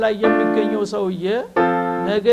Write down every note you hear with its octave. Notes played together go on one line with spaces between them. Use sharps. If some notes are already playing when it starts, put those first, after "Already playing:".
A3 D4 F4
F3 C4 F4 A4